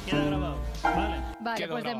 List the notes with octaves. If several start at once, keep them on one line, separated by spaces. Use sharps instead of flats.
D3 D5
E4 F5 G5 G#5 A#5 F6